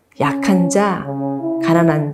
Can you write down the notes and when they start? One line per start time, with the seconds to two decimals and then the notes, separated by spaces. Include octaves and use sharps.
0.18 C#4
1.03 C#3
1.40 E4